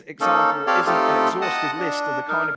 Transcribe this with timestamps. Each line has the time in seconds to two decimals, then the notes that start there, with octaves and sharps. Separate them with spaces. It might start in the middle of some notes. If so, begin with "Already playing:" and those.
0.21 A#3 C#4 D#4 A4
0.67 C4 G4 A4 C#5 D5 F5
0.86 A3 C4 D#4 F4 G4 A4
1.41 D#5 F#5 A5 D#6
1.78 D4
2.29 D#4 A#4